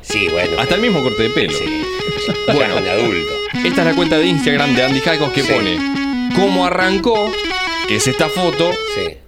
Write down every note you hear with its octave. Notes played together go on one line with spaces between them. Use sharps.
G#4
G#4
A4
G#4
G#4
D#4
F#4
G#4
G#4
G#4
G#4
B3
C#4
B3
C#4
D#4
C#4
B3
B3
F#4
A4
G#4
F#4
E4
D#4
C#4
C#4
B3
B3
C#4
E4
G#4
F#4
G#4
E4
F#4
E4
F#4
G#4
G#4
F#4
G#4
A4
G#4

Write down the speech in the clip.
Sí, bueno. Hasta el mismo corte de pelo. Sí, Bueno. un adulto. Esta es la cuenta de Instagram de Andy Jacos que Sí. pone cómo arrancó, que es esta foto, Sí.